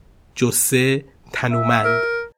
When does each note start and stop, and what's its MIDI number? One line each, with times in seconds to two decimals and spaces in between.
1.52 2.06 76
1.84 2.23 70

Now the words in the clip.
جسه تنومند.